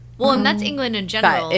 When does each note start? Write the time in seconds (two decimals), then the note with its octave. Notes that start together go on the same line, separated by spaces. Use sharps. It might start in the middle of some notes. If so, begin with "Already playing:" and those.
0.24 A3
0.30 C4
0.36 G#3